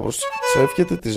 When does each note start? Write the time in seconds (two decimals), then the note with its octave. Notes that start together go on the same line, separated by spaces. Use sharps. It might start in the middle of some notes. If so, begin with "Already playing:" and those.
0.21 C#5
0.31 A5
0.41 B4